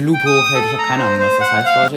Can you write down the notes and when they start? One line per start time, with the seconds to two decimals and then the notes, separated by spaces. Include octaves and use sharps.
0.13 G5
0.26 D#6
0.55 A4
0.78 A#5
0.97 C5
1.19 C5
1.41 F#5
1.66 F5